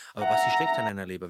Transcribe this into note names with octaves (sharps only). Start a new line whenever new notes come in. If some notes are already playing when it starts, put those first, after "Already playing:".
E5 F#5 A#5